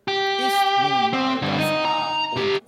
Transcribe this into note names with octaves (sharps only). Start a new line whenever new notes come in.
G4
C4
G2 D3
D#4
A#5
D3 G4